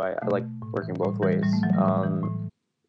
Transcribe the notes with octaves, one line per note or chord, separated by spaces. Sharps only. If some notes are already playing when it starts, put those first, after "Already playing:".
B2 A3
A2
E3
A2 G3
E3 G3
A2 G3
A3
E3 F#3
G3
A2
E3
A2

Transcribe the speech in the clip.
I, I like working both ways. Um,